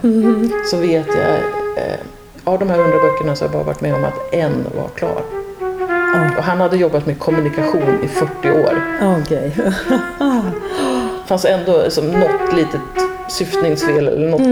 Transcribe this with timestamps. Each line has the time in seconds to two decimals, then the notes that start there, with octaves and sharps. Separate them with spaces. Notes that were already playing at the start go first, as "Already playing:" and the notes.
0.22 G4
0.49 G#4
1.07 G#4
2.76 C5
3.90 C5
4.46 B4
4.74 B4
5.02 A4
5.30 G4
5.59 F#4
5.78 F#4
5.88 F4
7.29 E4
7.58 D#4
7.81 G#4
7.85 G4
8.14 F#4
8.43 F4
8.70 E4
9.56 E4
9.84 F4
10.42 A4
10.51 G#4
10.61 G4
10.69 F#4
12.12 G#4
12.25 G4
12.39 F#4
12.96 F#4
13.51 G4
13.81 E4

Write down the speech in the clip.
mm. så vet jag, eh, av de här hundra böckerna så har jag bara varit med om att en var klar. Oh. Och han hade jobbat med kommunikation i 40 år. Okay. Det fanns ändå som något litet syftningsfel eller något mm.